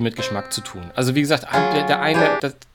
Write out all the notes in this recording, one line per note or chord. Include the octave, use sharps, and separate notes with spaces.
C4
F#3 F4 G#4
E3 D4 G4 G#4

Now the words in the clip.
mit Geschmack zu tun. Also wie gesagt, der, der eine, der,